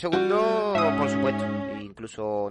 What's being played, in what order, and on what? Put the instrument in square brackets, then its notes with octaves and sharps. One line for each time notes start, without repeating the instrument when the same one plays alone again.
[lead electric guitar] G3 [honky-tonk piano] F#4
[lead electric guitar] G#2 [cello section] C#4 [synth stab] E5 D#6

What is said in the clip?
segundo, por supuesto, e incluso